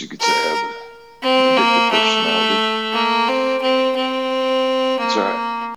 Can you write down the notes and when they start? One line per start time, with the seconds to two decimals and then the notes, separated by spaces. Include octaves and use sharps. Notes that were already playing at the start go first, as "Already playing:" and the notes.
0.21 A#4
1.23 C4
1.57 A#3
1.91 A3
2.93 A#3
3.28 C4
3.62 C4
3.97 C4
5.00 A#3